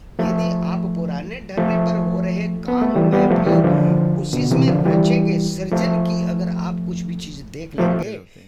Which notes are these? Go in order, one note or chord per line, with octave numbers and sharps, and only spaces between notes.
F3 A3
F3 A3
B3
A3
E3 G3
G3 B3
F3 A3
E3 G3
D3 F3
B2 D3
C3 E3
D3 F3
E3 G3
F3 A3
F3 A3